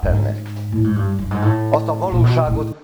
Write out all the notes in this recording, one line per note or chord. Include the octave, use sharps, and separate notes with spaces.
G#2
A2
G#2
G2
G2
G#2
A2
A#2
B2
A2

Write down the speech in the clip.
tenne. Azt a valóságot,